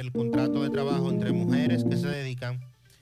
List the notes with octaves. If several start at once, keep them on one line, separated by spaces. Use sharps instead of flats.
A#3
D4
A#3
G#4
F3
G#3
F3
B3
A#2
F3